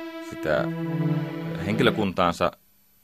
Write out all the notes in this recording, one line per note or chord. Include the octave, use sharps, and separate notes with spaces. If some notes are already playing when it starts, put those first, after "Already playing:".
Already playing: E4
E3
D3
E3
G3